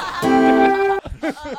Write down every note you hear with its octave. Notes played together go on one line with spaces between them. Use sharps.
A3 C4 E4 G4 G5